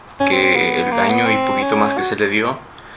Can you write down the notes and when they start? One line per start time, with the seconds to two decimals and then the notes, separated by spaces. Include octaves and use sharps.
0.20 C#4
0.32 C4
0.43 C4
0.55 B3
0.91 A#3
1.09 B3
1.26 C4
1.62 C#4
1.97 F#4